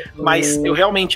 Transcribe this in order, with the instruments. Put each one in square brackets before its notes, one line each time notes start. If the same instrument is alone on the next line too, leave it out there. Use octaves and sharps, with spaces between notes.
[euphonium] D3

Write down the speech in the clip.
Mas eu realmente